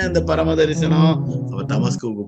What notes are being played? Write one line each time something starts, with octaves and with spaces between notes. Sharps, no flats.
E2
C#3
E3
E3
E3
C#3
B2
C#3
C#3
F#3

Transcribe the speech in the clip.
அந்த பரம தரிசனம்? அவர் தமஸ்குவுக்கு